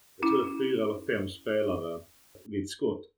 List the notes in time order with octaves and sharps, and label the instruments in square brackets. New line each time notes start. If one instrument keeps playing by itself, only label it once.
[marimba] C#4 E4